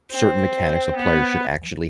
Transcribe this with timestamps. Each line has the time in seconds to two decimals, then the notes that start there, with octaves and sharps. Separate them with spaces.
0.12 C4
0.97 B3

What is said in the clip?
certain mechanics a player should actually